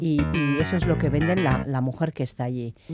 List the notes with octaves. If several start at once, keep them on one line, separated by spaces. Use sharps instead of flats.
D#2
D3
F#2
A#1
G#2
A#2
C2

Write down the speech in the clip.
y, y eso es lo que venden la, la mujer que está allí.